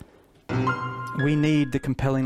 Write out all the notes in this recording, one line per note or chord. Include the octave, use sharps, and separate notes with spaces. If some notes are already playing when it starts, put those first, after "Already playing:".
B1 C3
C6 F6
G#6